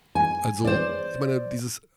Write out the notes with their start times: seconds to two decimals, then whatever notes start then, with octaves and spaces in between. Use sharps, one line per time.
0.15 G#5
0.65 C5 D5